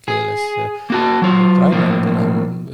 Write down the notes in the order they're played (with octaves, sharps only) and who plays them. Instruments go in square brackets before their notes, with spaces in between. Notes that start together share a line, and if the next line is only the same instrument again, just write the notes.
[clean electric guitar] G#4
A#3 F#4 A5
F#3 F4
A2 F3 A#3